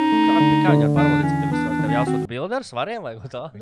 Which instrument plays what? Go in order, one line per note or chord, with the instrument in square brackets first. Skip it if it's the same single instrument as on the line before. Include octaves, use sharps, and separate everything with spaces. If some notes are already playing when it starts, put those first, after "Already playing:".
Already playing: [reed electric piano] C#4 [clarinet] D#4
[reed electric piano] A3
D3
D3
[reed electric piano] E2 [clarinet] D4
[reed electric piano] E3 [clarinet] C#4
[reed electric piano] B3 [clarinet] D4
[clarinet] D4
[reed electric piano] D#3
[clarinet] C#4
[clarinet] C4 [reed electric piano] F#4